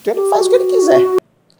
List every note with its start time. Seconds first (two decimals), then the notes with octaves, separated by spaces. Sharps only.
0.15 G4
0.36 F#4